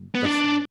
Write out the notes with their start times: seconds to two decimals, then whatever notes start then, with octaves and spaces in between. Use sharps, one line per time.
0.15 B3
0.25 D4